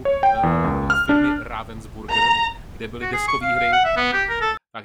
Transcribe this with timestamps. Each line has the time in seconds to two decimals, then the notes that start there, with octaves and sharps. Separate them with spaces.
0.05 C#5
0.23 G5
0.43 E2
0.64 C#2
0.90 F6
1.09 D4
2.12 A#5
3.02 F#4
3.13 G#4
3.28 C#6
3.43 F5
3.56 F5
3.73 F#5
3.85 E5
3.97 B3
4.13 G4
4.29 A#4
4.41 A4